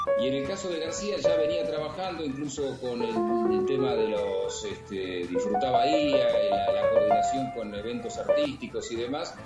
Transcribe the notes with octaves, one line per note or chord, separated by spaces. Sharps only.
C#5
D5
A4
F4
F4
F#4
F#4
G#4
A4
B4
F#5
F5
D5
D5
D5
F5
D5
C#5
D5
F5
D5